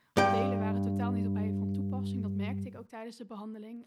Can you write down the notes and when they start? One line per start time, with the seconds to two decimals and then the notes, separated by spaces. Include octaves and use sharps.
0.17 G2 G5